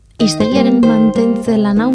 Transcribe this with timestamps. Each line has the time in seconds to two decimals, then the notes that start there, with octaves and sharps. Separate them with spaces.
0.19 D#3 D#5
0.40 C5
0.51 G3 A#3
0.83 D#3 C5
1.15 G3 A#3
1.46 C3
1.76 D#3 A#3 D#4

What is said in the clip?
iztegiaren mantentze lan hau